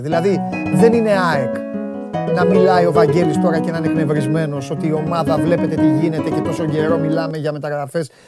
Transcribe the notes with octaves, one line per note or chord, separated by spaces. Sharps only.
B2 F#5 A5
F#3
D#3 E5 G#5
E5 G#5
F#3
F#5 A5
E3 E5 G#5
B3
A3 C#5 E5
C#4
G#3
B3
E3 D#5 F#5
B4 D#5
B3
G#4 B4
D#5
C#3 A4 C#5
E3
G#3 F#4 A4
E4 G#4
B3
D#4 F#4
F#3
B3
D#3
D#4
F#3 C#4
G#3 D#4
C#4
C#3
F#3
C#3 D#4
C#4
G#3
C#4
D#3 D#4
C#4
F#3 D#4
C#4
C#3 D#4
G#3
D#3 C#4 E4
D#4 F#4
G#3
C#4 E4
E3 D#4
C#4 E4
G#3 D#4
C#4
D#3